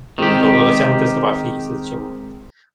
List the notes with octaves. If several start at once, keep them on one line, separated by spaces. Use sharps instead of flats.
D#3 G#3 C4 G4